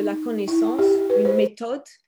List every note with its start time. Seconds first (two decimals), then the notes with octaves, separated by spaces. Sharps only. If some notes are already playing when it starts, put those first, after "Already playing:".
Already playing: D#4
0.48 E4
0.79 G4
1.10 B4
1.25 C5